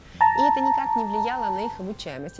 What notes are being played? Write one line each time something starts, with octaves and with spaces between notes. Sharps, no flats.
A5 A#5